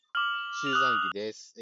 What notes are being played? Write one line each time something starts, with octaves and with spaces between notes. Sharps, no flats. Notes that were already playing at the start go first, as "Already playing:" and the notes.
D6 F6 F#7
F7
D#6 F#6 F#7